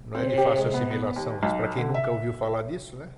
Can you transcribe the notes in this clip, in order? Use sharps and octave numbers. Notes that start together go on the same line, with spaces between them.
C4
G4
G#3
B3
B3
D#2
B1
D3
E5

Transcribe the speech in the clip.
Não é de fácil assimilação isso. Para quem nunca ouviu falar disso, né?